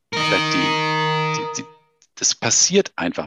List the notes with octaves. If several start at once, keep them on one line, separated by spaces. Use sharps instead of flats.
A#4 D#5